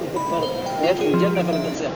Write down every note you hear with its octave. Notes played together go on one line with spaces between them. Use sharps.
B5
C5
G5
F4
G#4
F3
D7
E5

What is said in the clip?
تكفر ويدخل الجنة فلم